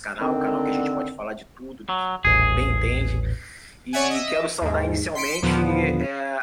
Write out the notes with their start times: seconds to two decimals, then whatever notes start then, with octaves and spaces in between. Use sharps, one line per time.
0.21 D3 D#3 C4
1.89 F#3
2.25 D#1 A1 G#4
3.93 C#5 D5 E5 F#5 G#5
4.10 D#5 E5
4.61 D#2 G#2
5.15 C6 B6 C#7 D7
5.42 D#2 A#2 D3 F3 B3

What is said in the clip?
canal, um canal que a gente pode falar de tudo, do que bem entende. E quero saudar inicialmente é,